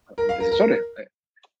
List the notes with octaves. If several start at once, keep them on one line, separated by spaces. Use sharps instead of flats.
A#4
F5
A#4
A#4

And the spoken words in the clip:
antecesores, eh,